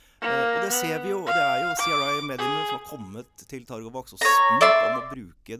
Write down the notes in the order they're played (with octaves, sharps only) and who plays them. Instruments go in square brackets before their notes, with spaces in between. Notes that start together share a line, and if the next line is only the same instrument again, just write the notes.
[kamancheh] A#3
B3
F5
D6
G#4
[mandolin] C#5 A#5
D5 E5 C6